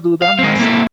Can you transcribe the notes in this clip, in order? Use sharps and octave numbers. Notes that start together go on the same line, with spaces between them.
F5
G#3 C4
A#3 C4 E4 A4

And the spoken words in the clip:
duda más